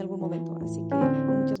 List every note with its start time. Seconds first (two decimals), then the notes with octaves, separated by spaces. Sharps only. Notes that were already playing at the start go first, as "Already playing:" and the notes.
Already playing: F3
0.21 E3
0.61 A2
0.91 C#4
1.01 D3 C4
1.28 C4